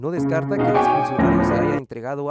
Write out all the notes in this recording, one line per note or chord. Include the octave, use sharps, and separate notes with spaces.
C#3
B2 G#3 D#4 F#4 F5
C#5 G5 G#5 C#6 D6
D2 A2 F3 B3 C#4 A#6
D4 F4 B4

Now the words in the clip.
no descarta que el exfuncionario se haya entregado